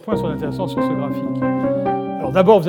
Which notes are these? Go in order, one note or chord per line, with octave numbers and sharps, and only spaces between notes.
C2 A#4
C3
C3
C#4
C3 C4 C5
G3
C#4
C3
G3 C4 C5
C3
C#4 C#5
G3
G4 G5
C#4
G3
C2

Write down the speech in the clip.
points sont intéressants sur ce graphique. Alors d'abord, vous